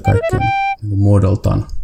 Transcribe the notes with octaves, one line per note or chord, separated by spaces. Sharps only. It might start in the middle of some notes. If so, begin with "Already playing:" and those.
G5
A#4
E5
F#4
G5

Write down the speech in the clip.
kaikki on niin kuin muodoltaan